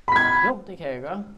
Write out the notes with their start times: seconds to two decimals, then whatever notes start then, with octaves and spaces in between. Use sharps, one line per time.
0.08 B5
0.12 B6
0.16 G#6